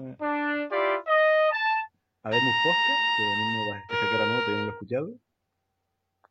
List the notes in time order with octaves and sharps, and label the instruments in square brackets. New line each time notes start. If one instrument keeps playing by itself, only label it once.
[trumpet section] D4
E4 F4 G4 D5
D#5
A5
[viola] A#5
A#4